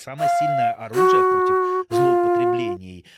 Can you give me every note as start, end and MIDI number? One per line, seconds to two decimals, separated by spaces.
0.20 0.69 77
0.95 1.81 66
1.91 2.71 65